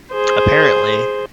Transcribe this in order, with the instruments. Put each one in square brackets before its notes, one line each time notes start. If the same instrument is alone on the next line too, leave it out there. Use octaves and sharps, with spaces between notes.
[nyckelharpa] G#4 C5